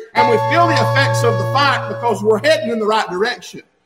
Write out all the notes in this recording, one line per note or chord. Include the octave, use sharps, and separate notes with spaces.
A#2 C#5 A5 C7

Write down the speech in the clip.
and we feel the effects of the fight because we're heading in the right direction.